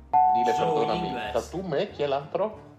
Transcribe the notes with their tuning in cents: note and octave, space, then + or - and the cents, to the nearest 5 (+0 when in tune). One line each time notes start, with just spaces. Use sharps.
F#5 +0 A5 +0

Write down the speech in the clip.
Dile, Joe perdonami. Ingles. Tatum e chi è l'altro?